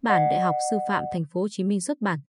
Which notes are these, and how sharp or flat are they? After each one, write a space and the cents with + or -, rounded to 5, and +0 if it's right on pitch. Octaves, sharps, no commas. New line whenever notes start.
D#5 -45 F#5 +0